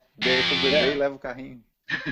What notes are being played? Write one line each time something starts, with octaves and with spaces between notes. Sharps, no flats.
F2